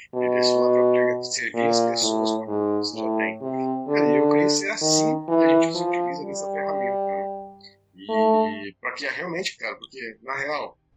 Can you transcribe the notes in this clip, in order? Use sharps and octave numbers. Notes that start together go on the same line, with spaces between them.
B2
A#2
A2
G#2
A2
C3
D3
D#3
E3
F3
G3
A3